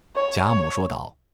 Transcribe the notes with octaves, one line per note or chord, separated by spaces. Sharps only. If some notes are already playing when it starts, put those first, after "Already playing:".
C#5
C#5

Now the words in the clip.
贾母说道